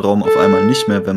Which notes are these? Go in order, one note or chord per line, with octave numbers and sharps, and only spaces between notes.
A4